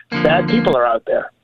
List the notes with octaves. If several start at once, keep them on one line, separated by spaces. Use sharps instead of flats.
F2 D3 F3 A#3
A#3